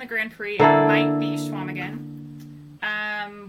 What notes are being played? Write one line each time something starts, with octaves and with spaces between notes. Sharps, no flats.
D3 A#3 E4 A4